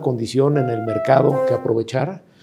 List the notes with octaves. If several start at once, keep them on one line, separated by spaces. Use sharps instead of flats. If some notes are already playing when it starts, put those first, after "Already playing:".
F5
E5
C4 C5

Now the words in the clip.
condición en el mercado que aprovechar,